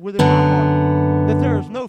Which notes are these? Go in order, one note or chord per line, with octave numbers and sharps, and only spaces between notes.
F#2 D3 B3